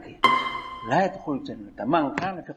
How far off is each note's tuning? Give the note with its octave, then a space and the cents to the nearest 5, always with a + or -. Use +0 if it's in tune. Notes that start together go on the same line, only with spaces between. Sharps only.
C6 -15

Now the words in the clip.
kita. La yadkhul jannata man kana fi